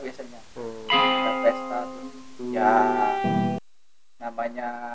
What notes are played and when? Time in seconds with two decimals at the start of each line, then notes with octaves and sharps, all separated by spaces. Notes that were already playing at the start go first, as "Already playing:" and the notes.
0.90 C4 G#4 F5 B5
2.39 B2
2.71 G4
3.24 B2 E3 G3 A#3